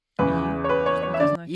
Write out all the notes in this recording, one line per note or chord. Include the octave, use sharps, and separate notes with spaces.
E2 C#3 E3 B4
C#5
B4
C#5
C#5
E5
D3 D5